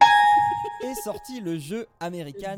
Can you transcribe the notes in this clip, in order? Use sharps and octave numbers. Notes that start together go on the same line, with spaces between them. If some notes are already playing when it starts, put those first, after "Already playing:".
G#5 A#5